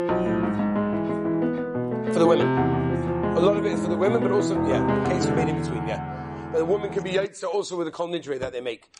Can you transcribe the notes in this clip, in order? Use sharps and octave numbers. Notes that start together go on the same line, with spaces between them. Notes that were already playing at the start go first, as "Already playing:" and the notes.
Already playing: F3
B1
A2
G#2
G#2
G#3
E3
G#3
E3
B3
B3
B2
A3
A3
F3
C3
E2
E2
F3
F3
G#3
E3
G#3
G#2
G#3
B2
B3
E3
E1
C3
G#3
E2
D3
E2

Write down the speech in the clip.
For the women. A lot of it is for the women, but also, yeah, in case you made in between, yeah. But the woman can be Yotze also with the Kol Nidre that they make.